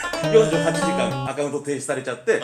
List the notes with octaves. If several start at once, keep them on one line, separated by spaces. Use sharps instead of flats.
F4
E4
D#3 D#4
E3 D4
D4
F#3 C#4
C3 C#4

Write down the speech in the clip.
の48時間アカウント停止されちゃって、うん。